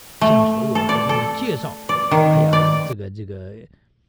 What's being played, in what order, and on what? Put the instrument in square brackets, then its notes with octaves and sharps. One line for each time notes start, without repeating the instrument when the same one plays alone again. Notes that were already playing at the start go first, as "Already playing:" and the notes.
[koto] A3
A4
D5
A4
D5
D#3
D5